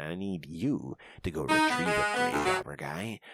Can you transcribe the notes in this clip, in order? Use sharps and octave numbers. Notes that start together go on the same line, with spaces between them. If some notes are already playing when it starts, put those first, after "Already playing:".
D#4
B3
G#3
B3
D2
F#3